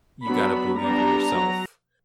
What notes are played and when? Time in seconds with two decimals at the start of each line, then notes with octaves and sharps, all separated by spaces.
0.24 F#3 B3 D4 B5
0.78 G3 B3 D4 A#5
1.32 F#3